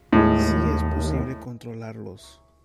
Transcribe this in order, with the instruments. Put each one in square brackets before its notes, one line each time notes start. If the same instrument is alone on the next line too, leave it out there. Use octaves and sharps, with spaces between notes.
[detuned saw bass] D#2 [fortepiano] A2 G#3